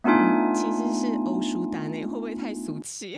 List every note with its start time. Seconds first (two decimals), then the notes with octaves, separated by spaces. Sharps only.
0.04 A3 B3 D4 D#4 F4 G#5